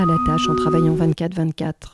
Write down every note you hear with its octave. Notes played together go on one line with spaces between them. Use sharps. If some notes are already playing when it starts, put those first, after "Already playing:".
Already playing: D#6
B3
F#4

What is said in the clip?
à la tâche en travaillant 24-24,